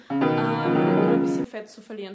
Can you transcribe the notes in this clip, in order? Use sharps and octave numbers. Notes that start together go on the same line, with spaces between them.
C#3
B2 D#3
C#3 F3
D#3 F#3
F#3 A#3
F3 G#3
C#3 F3